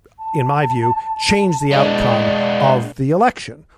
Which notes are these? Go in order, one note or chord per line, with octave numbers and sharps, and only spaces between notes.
A5
G#3 D4 D5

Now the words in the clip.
in my view, change the outcome of the election.